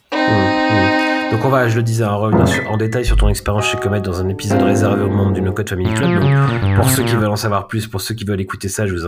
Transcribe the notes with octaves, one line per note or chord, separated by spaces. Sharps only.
C4 D#4
F1 C#2 F#2
A6 B6
G1
F#4 D#5 G#5
D3
G2 A#2 A3 C4 F5
G#2
A2
F3
C#3
A#2
G2
C3
A#2